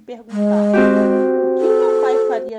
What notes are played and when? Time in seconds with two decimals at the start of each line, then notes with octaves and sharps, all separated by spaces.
0.31 G#3
0.73 C4 F#4 G4
1.60 A4